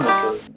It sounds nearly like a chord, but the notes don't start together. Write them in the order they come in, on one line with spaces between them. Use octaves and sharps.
F4 D#3 G3 G4